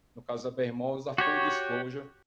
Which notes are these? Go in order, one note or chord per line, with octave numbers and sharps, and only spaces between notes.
F#4 G4 C#5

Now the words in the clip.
No caso da Bermalls, a full disclosure,